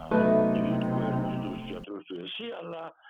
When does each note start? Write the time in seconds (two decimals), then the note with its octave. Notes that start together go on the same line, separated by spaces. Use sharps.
0.11 C3 F#3 A3 B3 D#4 B4 E5